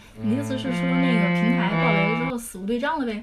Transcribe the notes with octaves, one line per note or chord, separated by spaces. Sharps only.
A2
F3
E3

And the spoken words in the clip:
你的意思是说那个平台暴雷了之后死无对账了呗？